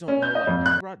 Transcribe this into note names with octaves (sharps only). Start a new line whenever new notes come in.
C#4
G6
D#5
F2
F#6